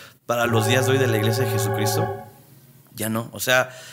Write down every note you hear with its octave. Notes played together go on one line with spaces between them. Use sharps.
A2 G4 C#5 F#5 G#5